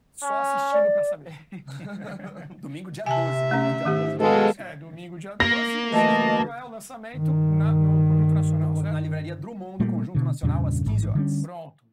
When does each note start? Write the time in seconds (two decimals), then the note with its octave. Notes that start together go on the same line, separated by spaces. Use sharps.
0.23 C#4
0.72 D5
3.06 C3 E5 G#5 A5
3.51 A3 C#4
3.85 G#2 D#3 A3 G4
4.20 B2 G#3 A4 F5
5.40 A#3 A#6
5.92 E3 A3 F#4 D#5 A5
7.14 G2 D#3
9.80 A#2 G3 A3 A#3
10.15 B2 D3
10.43 E2 G2 A#2 C#3
10.86 A1 G#2
11.15 D3 G3 C#4